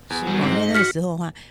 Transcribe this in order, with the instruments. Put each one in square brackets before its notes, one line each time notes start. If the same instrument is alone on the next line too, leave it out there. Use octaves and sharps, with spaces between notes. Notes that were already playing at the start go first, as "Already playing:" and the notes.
[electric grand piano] E2
[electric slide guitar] G3 F#4
[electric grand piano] G#2 [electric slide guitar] C4
[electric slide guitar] D#5
[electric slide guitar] F#4 [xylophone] F6 B6 C#7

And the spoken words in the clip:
是哦，因为那个时候的话，